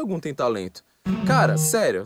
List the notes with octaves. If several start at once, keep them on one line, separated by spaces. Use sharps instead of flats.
F#3
A3
F#3
D#3